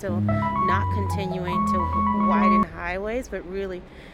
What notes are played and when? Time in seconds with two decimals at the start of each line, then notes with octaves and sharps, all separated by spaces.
0.08 G#2
0.29 C#2 E5
0.42 B5
0.50 C#2
0.56 C#6
0.70 F#2 B5
0.91 F#3
1.06 B5
1.10 E3 G#5
1.31 E2 E5
1.47 B5
1.52 G#3 C#6
1.66 C#6
1.73 E2
1.80 B5
1.93 G#3 C#6
2.07 B5
2.14 G#3
2.20 C#6
2.31 G#3 B5
2.42 C#6